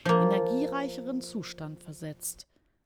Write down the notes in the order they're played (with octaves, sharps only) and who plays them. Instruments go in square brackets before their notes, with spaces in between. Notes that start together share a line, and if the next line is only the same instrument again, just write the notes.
[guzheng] F3 A#3